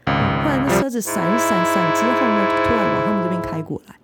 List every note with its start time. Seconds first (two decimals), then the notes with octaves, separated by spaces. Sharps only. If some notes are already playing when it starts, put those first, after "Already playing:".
0.07 G#1 C#2
0.67 C2 F3 G3
1.06 G#2 E4